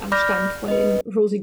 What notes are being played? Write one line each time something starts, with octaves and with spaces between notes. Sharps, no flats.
D5 B5 D6 F6 G6 A#6
B4 D#5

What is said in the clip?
am Stand von den Rosie